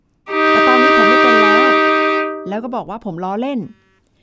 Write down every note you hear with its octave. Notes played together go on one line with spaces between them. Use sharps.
D#4 G4